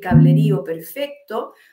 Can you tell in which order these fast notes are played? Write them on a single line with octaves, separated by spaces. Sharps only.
A#3 D#3 C4